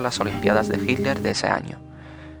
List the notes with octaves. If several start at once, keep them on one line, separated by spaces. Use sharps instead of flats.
G2
G#3
G2
G#3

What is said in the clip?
las Olimpiadas de Hitler de ese año.